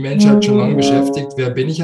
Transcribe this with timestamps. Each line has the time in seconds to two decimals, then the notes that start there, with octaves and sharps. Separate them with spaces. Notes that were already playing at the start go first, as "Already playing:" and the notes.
0.13 G#3
0.42 G#3
0.62 D#3
0.72 C#3